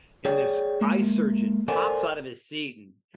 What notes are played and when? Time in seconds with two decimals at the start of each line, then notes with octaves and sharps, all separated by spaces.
0.25 G#4 C#5 D5 G5
0.81 G#3 A#3
1.68 A4 A#4 C5 D5 F#5 G#5